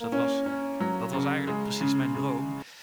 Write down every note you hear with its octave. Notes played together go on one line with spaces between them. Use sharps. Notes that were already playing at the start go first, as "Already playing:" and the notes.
Already playing: A#3
C#4
C#4
F#3
C#3
G#3
C#3
C#3